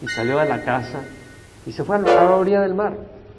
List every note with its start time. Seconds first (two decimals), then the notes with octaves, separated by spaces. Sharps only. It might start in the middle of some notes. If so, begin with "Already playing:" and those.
0.07 F#6 A#6 C7
2.05 F4 A4 B4 C#5 D5 F5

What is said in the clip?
y salió de la casa y se fue a la orilla del mar.